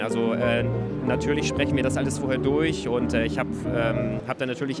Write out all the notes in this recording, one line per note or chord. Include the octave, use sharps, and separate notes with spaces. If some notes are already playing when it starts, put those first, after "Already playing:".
Already playing: A#3
G3 A#4
A#2
A#1 C5
A#1
G3 A#4
D3
D#2 A4
A#3
D3 G4
C5
F#2
D4
G1 C4
G1
A3 D4
D3
G4
D2 F#4
D2 F#4
G3 D4
D#3
D#2 D4
D#2
G3
A#2
C2 D#4
C2 D5
G3 D#5